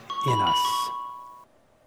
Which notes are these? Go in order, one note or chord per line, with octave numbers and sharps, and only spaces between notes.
C#6
B5
B5
C#6